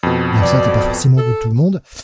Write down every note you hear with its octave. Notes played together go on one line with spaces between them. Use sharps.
F2 B2
D5
A4